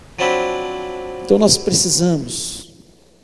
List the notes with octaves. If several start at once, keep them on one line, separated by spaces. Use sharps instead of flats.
F3 F#3 C4 D4 E4 E5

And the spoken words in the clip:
Então nós precisamos